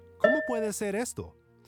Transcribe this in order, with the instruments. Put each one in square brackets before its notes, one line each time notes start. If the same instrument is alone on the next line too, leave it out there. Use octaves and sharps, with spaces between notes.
[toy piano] D#5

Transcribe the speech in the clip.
¿Cómo puede ser esto?